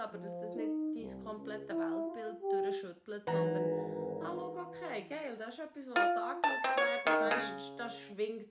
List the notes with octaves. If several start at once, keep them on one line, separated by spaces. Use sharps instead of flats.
F3
D#4
C2
C#2
E4
F4
G4
G#1 E3 B4 F#5 A#5
F4
A5
C4
C#5
D#3
C#3